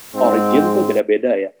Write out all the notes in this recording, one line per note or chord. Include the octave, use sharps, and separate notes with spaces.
G#2 C4